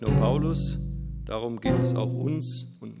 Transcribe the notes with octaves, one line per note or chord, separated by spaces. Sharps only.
A1 C#3 F#3 C#4
B2 F3 C4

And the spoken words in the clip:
nur Paulus, darum geht es auch uns und